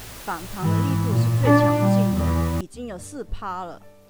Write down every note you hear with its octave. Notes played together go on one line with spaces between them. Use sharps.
G#2 E3
A#2
D4
A#2 G3
E2 E3